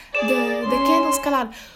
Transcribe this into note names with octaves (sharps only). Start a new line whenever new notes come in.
G#4 D5 E7
C#4 C6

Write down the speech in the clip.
da, da Kendall, se calhar